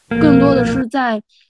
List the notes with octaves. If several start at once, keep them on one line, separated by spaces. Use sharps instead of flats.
B1 F2 A#2 A#3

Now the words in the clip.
更多的是在